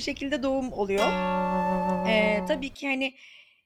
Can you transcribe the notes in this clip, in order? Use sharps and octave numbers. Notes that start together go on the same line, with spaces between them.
F#3 D4 C#5 A5 F6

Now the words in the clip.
şekilde doğum oluyor. Eee, tabii ki, hani,